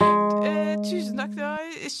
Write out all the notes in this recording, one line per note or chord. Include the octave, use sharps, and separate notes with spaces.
G#3